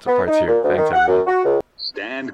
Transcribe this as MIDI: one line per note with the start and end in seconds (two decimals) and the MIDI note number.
0.07 0.19 59
0.26 0.41 63
0.46 0.58 46
0.63 0.73 38
0.76 0.88 51
0.93 1.05 78
1.07 1.20 42
1.27 1.39 66
1.44 1.58 37